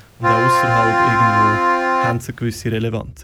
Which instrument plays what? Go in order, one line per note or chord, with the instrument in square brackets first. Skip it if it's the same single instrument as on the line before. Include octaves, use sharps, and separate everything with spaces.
[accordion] C4 F4